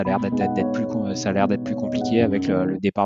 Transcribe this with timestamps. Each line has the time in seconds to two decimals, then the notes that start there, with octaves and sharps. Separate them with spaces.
0.05 B2 B5
0.31 G#3 B3 D#4
0.41 F#5
0.59 B2 C#5
0.85 G#3 B3 D#4
1.13 B2
1.39 G#3 B3 D#4
1.66 B2 C#5
1.83 D#5
1.93 G#3 B3 D#4
2.01 F#5
2.19 F#2
2.46 D#3 A#3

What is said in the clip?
a l'air d'être plus, ça a l'air d'être plus compliqué avec le, départ